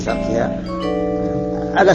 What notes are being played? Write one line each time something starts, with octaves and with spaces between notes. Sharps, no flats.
G#3 C4 D5 E5
E4 C#5 C#6
D4 D#4 A4 B4 D5 F#5